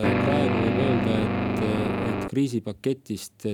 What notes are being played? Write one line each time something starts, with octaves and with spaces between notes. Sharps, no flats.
G2 B2